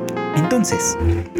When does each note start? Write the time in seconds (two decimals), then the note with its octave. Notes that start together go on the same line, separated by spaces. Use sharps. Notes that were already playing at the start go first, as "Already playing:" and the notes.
Already playing: A#2 F3 C4 F#4 C5
0.17 G#4
0.34 D#4
0.44 F4
0.72 A#4